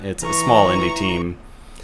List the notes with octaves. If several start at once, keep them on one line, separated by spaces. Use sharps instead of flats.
E3 A#5 C#6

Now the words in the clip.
It's a small indie team,